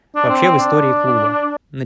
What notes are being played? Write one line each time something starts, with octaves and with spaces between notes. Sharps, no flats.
D4
C4
C4
D4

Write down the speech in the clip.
вообще в истории клуба. На